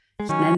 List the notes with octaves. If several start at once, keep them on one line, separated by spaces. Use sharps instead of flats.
G#3
D#3 F#3 C#4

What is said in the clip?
ich nenne